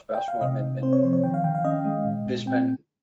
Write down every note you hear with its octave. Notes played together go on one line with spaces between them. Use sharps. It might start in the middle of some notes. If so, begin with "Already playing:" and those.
G5
F5
C3 D#5
C3
C4 C5
C#5
F3 C5
C#5
D#3 G5
F5
D#3 G5
F5
C#4 D#5
G#3
A#2
A#2
C4 G5